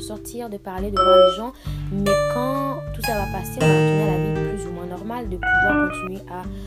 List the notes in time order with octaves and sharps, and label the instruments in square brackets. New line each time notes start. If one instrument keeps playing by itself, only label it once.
[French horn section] F4 F#4 C#5 [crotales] E6
[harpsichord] D5
G#5
D#3
[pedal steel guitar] F#5
D4
D#5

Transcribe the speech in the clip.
sortir, de parler, de voir les gens, mais quand tout ça va passer, on va retourner à la vie plus ou moins normale, de pouvoir continuer à